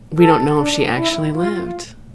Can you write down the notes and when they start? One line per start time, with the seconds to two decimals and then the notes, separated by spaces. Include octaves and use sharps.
0.18 A4
0.57 D4
0.96 E4
1.36 F4